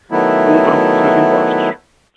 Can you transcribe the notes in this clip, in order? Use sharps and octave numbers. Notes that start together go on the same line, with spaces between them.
D#3 F#3 A3 B3 E4